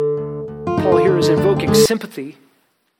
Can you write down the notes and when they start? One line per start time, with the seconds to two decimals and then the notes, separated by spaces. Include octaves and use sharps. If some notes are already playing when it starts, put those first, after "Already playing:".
Already playing: D3
0.17 D2
0.48 D2
0.67 F4
0.77 D3 D#4
0.92 F4
1.07 D3 D#4
1.22 D#4
1.36 D2 D4
1.56 C4
1.67 D3 G#3